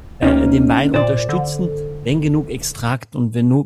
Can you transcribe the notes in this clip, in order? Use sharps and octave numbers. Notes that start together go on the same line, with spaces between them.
D2 A#3 C#4 D#4
A#2 C5 D5
D3